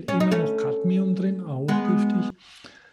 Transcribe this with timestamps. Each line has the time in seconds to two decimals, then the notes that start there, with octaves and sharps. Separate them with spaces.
0.08 C#4
0.20 D#4
0.32 A3 C#4
1.68 G#3 B3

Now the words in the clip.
immer noch Cadmium drin, auch giftig.